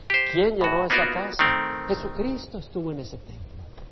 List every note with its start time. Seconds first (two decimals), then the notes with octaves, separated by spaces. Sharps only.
0.10 G4 C5
0.61 A2 F#4
0.90 A#3 B3 D#4 F4 F#4 A#4
1.39 D#3 A3 C4 A#4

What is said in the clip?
¿quién llenó esa casa? Jesucristo estuvo en ese templo.